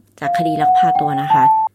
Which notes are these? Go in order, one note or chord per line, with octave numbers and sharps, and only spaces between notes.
F5
F#5
G5
A5